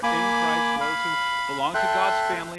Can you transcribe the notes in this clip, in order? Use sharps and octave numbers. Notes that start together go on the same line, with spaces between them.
A#3 G#5 B5 D6
F5 B5
A4 E5 G5 C6 F#6